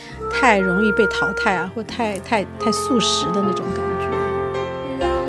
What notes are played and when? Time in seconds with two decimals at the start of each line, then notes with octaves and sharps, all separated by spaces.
0.19 A4
0.33 A#4
0.44 B4
0.57 A#4
2.58 G#4
3.59 G4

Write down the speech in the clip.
太容易被淘汰啊，或太太太速食的那种感觉。让